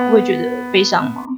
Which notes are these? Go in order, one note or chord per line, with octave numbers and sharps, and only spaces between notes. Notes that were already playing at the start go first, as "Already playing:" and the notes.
Already playing: B3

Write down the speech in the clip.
我会觉得悲伤吗？